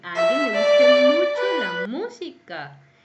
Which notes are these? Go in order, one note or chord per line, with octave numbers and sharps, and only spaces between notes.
E5
D5
B4